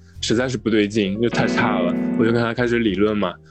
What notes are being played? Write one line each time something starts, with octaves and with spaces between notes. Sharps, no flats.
E3 F#3 A3 B3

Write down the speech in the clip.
实在是不对劲，就太差了。我就跟他开始理论嘛，